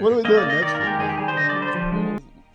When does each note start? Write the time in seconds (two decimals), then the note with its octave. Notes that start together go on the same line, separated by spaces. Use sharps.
0.25 A#3 D#5
0.37 D5
0.43 A#3
0.50 D#5
0.62 D#3 D5
0.75 A#4
0.81 G#3
0.87 G4
0.99 D#3 G#4
1.09 G4
1.18 G3 G#4
1.28 C5
1.36 D3 D#5
1.49 D5
1.56 G3
1.62 C5
1.74 F3
1.92 G#3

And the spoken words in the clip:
what are we doing next week, by the way? We'll